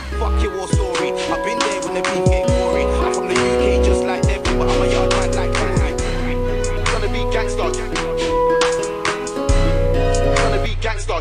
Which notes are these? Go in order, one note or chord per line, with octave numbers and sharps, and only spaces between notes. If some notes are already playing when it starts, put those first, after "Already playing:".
G#4
E4
B4
F#3
E4
C#4
F#3
F#3
B3
G#3
F#4
B2
C#4
F#3
G#4
B2
C#4
G#3
G#4
E3
F#4
B3
G#3
G#3
B3
G#3
F#4
E3
B4
E4
G#3
G#3
C#4
E3
C#3
C#3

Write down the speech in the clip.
Fuck your war story. I've been there when the beef get gory. I'm from the UK just like Devlin, but I'm a yard man like Corey. Gonna be gangster. Gonna be gangster.